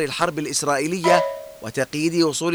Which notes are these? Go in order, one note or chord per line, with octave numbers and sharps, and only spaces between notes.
C#5 D#5 E5 B5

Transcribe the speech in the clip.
الحرب الإسرائيلية وتقييد وصول